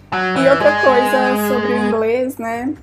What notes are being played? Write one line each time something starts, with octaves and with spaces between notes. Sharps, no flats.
F#3
E3
G#3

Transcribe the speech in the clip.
E outra coisa sobre o inglês, né?